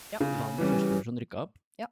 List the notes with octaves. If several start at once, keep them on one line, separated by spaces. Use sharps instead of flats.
C#3
E3 G3 C#4